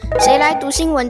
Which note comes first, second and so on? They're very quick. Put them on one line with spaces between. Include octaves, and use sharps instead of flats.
D#5 B4 G#5 G5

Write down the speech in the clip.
谁来读新闻？